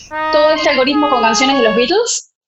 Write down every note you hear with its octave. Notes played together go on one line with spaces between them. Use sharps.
D#4
C6
G#4
C#5